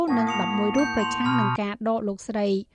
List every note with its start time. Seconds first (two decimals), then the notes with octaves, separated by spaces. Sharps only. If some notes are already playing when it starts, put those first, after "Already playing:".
0.08 A2 A#3 B3 A5
0.27 D#6 C#7 F7
0.75 G6 C#7
0.97 C6 F7
1.24 B2 A5 B5 F6